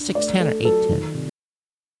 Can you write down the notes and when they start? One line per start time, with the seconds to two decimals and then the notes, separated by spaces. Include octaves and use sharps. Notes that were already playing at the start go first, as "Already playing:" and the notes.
Already playing: D4
0.15 A3 D5
0.40 A3 A4
0.65 F#3 A4
0.89 D#3
1.14 C3